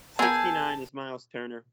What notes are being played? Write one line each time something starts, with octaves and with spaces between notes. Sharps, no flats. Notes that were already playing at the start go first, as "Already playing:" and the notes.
B3 G#4 A#4 G#5 A5 E6 G6